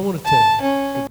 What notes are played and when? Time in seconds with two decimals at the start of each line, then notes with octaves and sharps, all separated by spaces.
0.24 A5
0.61 C#4